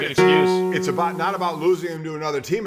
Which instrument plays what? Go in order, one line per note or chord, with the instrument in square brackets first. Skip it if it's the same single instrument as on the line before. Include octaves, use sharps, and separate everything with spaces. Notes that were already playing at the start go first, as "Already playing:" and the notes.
[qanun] F#3 A#4